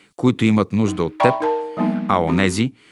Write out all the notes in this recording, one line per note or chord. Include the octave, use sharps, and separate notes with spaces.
D#4
D5 E5 G5 A#5 B5 C#6
D#4 A#4 A5
F3 G3 A#3 B3 D#4
C4 F#4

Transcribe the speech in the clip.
които имат нужда от теб, а онези,